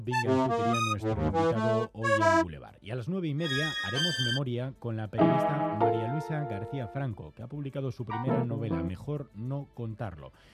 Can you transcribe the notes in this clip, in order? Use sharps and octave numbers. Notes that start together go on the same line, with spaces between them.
A5
C3
A#3
D#6
A2
D#2
E3
A3
C#5
E4
D#6 G#6 A#6
G6 A6
E3 G#3 D#4 E4
F4 A4 A#4
F#5 G5 A#5 B5 D6
B2 E3 G#3 A#3 E4 A4
C#3
E3 C4 E4